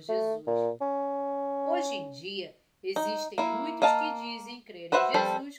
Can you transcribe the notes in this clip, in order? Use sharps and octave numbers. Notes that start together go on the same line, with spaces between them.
A3
A#2
C#4
D#4
A#3 E4
A#3 D#5 F5 A5
F#4 B4 C5 E5 F#5
F3 G3 A4